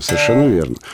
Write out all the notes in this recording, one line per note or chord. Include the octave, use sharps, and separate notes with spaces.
D3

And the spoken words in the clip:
совершенно верно.